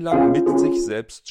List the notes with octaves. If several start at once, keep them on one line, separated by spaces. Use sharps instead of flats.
C#4 F4 G#4 F5
C#4 F4 G#4